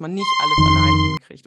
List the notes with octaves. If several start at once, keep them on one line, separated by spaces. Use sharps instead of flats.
C6
F2 D#3